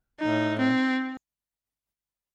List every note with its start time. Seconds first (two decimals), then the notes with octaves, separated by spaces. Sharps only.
0.20 D#4
0.59 C4